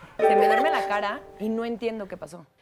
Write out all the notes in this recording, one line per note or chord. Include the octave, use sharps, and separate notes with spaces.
G4 A4 D5 D#5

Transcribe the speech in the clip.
Se me duerme la cara y no entiendo qué pasó.